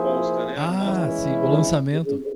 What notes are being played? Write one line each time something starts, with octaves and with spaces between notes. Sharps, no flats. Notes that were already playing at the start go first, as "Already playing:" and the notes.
Already playing: F3 A#3 E4 G#4 C5
E3 G#3 C#4 E4